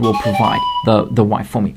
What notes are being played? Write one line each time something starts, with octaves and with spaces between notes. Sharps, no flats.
C#6
G#5
D5
G5
B5